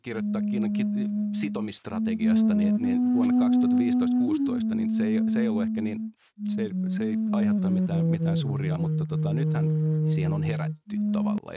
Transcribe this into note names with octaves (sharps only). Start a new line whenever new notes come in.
G#3
A3
A3
G#3
B3
D#4
C#4
B3
A3
G#3
F#3
A3
G#3
F#3
E3
E3
C#3
D#3
E3
D#3
D#3
G#3